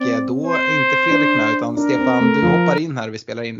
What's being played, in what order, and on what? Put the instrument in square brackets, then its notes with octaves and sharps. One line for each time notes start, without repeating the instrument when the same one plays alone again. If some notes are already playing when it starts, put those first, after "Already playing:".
Already playing: [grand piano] C4 [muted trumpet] D5
[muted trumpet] C5
[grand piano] D4
[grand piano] D4 [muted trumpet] A#4
[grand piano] C4
A3
F3